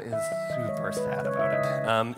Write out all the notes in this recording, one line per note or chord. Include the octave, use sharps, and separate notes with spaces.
D#3 E5
F#3 E5
D#3 D#5
G#3 C#5
G#3
B4
C#3
G#3 C#5
C#3 E5
D#5
C#3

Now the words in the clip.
is super sad about it. Um,